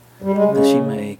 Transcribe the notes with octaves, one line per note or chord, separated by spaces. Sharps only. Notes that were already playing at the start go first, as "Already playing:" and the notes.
G3
G#3
C#3